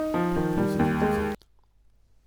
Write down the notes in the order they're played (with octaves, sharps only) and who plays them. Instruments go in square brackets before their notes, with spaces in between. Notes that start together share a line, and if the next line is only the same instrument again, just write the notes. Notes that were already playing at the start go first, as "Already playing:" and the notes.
Already playing: [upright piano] D#4
F3
D#3
G3
D#2
G#3